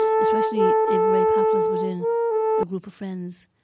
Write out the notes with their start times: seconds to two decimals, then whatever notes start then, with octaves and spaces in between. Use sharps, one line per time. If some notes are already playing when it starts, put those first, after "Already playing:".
Already playing: A4
0.57 A4
0.86 A4
2.01 A#4
2.31 A4